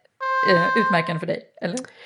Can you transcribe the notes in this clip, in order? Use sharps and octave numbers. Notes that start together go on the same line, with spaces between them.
C5